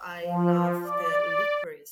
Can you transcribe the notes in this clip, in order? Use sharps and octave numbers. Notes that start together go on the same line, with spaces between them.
F3
D5